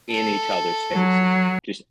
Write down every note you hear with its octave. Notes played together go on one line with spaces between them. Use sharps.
A4
F#3